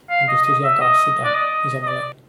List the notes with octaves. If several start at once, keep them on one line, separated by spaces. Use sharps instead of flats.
F5
D#5
D#5
E5
D#5
D5
D#5
D#5
D5